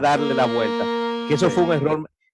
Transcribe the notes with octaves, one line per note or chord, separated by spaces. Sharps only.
A#3 A#4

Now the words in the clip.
darle la vuelta. Que eso Sí. fue un error.